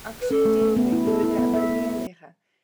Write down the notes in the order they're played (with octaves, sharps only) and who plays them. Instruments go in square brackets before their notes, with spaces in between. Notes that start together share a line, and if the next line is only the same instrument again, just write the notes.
[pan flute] B4
[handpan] C#4 [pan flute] A4
[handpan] A3
A3
B3
E4
A4
E4
B3
E5